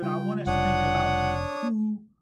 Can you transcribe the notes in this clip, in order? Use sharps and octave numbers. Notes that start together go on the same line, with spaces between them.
C#3 G3 F4 G5
F1 D4 C#5 F#5 D#6